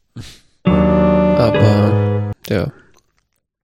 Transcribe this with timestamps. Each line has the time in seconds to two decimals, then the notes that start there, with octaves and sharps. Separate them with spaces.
0.67 D#2 F#3 D4
1.54 G#2 G#4 B4